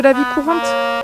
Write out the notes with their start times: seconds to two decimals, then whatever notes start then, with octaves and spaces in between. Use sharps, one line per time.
0.13 B3
0.47 A#3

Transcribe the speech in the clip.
la vie courante?